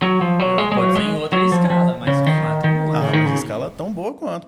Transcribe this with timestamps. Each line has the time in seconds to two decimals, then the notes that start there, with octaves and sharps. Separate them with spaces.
0.02 F#3
0.21 F3
0.39 F#3
0.58 G#3
0.72 G#3
0.77 F#3
0.95 G#3
1.33 F#3
1.52 F3
1.70 F3
2.07 C#3
2.26 D#3
2.64 D#3
3.01 C#3
3.13 D#3
3.26 C#3